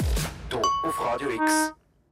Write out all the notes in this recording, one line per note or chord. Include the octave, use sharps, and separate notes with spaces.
C#6
D#4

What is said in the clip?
Hier auf Radio X.